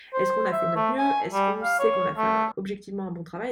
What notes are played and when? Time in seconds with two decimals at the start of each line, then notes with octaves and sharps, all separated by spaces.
0.14 C5
0.53 E5
0.76 A3
0.98 G#5
1.32 G3
1.63 F5
1.79 C#5
2.17 A3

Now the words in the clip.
Est-ce qu'on a fait notre mieux? Est-ce qu'on sait qu'on a fait objectivement un bon travail?